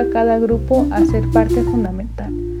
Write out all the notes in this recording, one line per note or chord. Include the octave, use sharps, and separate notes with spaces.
C4
D4
E4
E4
F4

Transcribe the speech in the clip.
a cada grupo a ser parte fundamental.